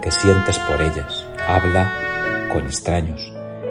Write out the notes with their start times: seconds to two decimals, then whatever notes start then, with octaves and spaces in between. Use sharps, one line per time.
0.08 F4
1.38 F#4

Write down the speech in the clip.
que sientes por ellas, habla con extraños,